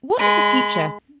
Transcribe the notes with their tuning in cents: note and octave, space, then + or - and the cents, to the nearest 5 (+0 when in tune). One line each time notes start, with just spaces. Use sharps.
G#3 +0 B5 +35